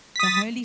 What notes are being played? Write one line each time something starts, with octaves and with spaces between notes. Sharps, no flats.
D#6 A6 B6